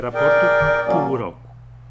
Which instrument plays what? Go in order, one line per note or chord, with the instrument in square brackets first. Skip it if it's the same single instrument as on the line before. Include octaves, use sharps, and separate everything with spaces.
[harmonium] G#4 A#4 G5 [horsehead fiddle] D5
[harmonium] F#3 A#3 C#4